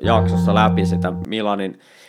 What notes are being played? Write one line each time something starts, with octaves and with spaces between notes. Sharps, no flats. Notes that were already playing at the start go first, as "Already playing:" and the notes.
F#2 F3 A#4 G5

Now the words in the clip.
jaksossa läpi sitä Milanin